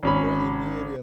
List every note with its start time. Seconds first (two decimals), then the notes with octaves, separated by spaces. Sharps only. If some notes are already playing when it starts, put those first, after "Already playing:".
0.03 G#1 C#4 B5